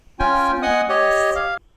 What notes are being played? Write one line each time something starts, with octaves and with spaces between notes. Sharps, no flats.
C#4 F4 G5 G#5
D#5 F#5 G#5 D#6
G4 C#5 D#5
F5